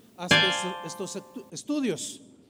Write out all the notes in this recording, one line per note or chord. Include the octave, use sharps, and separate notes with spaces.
C5 D5 F5 G#5 A5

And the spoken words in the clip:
hasta estos estudios.